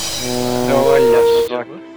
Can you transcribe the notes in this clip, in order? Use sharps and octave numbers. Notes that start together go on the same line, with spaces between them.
B2
A#4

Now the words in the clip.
Olha só.